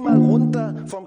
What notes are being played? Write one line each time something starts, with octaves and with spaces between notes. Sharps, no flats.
D#3 A#3 D4 F4